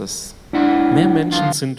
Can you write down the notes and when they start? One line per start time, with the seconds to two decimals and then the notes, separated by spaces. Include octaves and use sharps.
0.53 G#2 D4 E4 F#5
1.31 E2 F4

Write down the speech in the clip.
das. Mehr Menschen sind